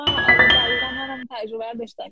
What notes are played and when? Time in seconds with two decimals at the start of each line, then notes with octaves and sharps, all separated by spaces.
0.07 F#7
0.18 G#6
0.28 B6
0.39 A6
0.50 G7